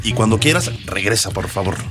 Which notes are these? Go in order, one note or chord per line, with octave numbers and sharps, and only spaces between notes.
B2
A#2
G2
A#2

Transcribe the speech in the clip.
Y cuando quieras, regresa, por favor.